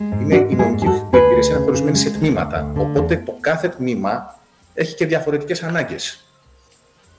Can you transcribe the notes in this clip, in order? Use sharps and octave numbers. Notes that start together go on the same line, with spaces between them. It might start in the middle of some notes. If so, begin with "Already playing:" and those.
Already playing: G#3
G#2
G#2 D4 F#4
G#3
E4 G#4
G#2
G#4
F#4 A4
G#2
D2 G#4 B4
D2
C#3
C#3
G#3
D2
D2
D2
D3
E2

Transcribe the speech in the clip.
είναι η νομική υπηρεσία είναι χωρισμένη σε τμήματα. Οπότε το κάθε τμήμα έχει και διαφορετικές ανάγκες.